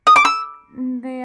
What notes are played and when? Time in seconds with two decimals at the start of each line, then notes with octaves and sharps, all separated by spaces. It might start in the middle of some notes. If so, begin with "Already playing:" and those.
0.07 D#6
0.16 D6
0.25 E6